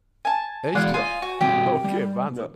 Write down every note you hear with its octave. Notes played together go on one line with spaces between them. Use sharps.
G#5 A5
E3 G#3 D5 F5 F#5
F4 D#5 G#5
F#4
F#3 G3 C4 G4
G3